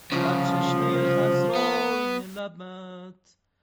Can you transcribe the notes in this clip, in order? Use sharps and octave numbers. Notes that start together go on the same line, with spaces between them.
C2 C#3 F3
B3